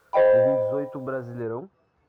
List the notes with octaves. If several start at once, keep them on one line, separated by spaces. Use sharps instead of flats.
C5 D#5 G5 B5